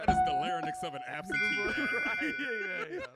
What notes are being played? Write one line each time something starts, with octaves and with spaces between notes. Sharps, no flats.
F4 F#5
F#6 C7 D7